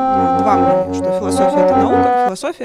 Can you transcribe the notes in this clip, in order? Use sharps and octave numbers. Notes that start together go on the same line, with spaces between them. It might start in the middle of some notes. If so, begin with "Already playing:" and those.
Already playing: C4
F#2
F#2
F#2
F#3
F#2
F#3
F#2
F#3 C4
F#3 D4
F#2 C4
F#2 B3